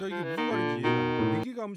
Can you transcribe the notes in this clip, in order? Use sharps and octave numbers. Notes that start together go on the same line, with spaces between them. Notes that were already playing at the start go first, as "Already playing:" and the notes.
F3
E3
D#3
A#2 D3
B2 D#3
A2